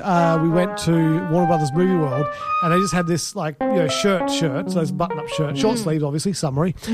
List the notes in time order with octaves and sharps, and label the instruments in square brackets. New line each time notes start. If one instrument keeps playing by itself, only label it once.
[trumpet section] C#4
G#3
D4
G5
C4
D5
D#6
[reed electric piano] C4
E5
C#4
F#3
A#4
C#5
C#3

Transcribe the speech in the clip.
uh, we went to Warner Brothers Movie World, and they just had this like you know shirt, shirt, so it's button-up shirt, short Mm. sleeves, obviously, summary.